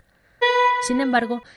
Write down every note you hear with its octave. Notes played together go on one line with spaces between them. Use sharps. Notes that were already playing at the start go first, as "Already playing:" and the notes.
B4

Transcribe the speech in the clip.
Sin embargo,